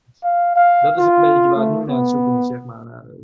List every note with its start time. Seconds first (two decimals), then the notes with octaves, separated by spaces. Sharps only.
0.24 F5
0.56 F5
0.98 F4
1.56 A3
1.89 B3